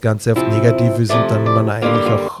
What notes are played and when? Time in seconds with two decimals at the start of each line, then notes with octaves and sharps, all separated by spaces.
0.36 C3 F3 C4 E4
1.09 C3 F3 A3 E4 D5
1.46 D5
1.82 D3 G3 A#3 F4
1.94 G4
2.06 F4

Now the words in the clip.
Ganze oft negativ ist und dann man eigentlich auch